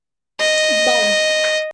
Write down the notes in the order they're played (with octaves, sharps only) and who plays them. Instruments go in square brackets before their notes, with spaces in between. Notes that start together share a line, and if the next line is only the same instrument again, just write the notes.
[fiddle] D#5